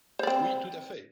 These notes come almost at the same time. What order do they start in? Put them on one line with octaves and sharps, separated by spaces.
C5 D5 C4